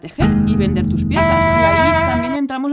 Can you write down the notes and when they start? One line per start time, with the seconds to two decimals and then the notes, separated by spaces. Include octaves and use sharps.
0.20 F1 D#2 G#3
1.16 E4